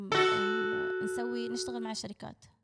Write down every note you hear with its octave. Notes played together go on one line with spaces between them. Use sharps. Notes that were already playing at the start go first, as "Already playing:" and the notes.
F#4 A4